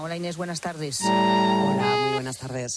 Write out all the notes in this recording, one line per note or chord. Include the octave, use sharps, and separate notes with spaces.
A2 G3 A#5
G#4